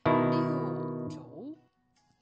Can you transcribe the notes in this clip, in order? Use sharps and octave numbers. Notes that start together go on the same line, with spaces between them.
B2 D#3 E4